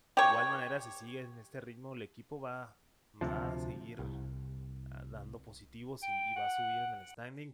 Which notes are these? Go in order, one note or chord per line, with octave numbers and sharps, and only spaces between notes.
G4 C#5
D2 C3 F3
C2
G5
F#5